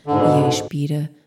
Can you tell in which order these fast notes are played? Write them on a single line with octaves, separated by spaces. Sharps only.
D3 G#2 B2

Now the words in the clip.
e expira